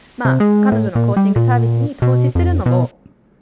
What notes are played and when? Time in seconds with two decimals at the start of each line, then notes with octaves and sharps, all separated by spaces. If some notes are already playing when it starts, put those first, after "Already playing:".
0.25 C3
0.40 G#3
0.72 A2
0.95 A#2
1.16 G3
1.36 A#2
2.02 B2
2.35 F2
2.66 B2